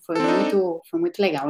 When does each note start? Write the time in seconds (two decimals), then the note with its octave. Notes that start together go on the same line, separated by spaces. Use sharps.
0.15 A4
0.20 C4
0.24 D4
0.28 D#4